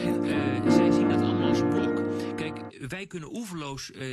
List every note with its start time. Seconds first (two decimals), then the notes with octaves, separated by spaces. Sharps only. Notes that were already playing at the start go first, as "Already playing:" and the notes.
Already playing: G#2 F3 A#3 D4
0.30 G#2
0.66 F3 A#3 D4
1.02 G#2
1.39 F3 A#3 D4
1.75 G#2 A#4